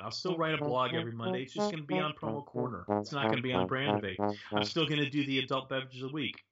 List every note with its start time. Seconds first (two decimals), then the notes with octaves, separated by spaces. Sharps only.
0.26 E3
0.60 D3
0.91 E3
1.25 F#3
1.58 G#3
1.90 F#3
2.23 A2
2.55 B2
2.89 G#2
3.22 A2
3.54 F#2
3.86 G#2
4.19 G#2
4.52 G#2